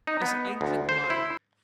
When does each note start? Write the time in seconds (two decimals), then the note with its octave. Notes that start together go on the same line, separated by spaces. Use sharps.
0.07 D#4
0.22 B3
0.61 D2
0.89 C5
1.10 E4